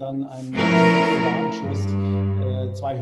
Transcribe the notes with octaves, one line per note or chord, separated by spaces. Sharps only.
F3 A3 B3 C#4 E4 A#4
G2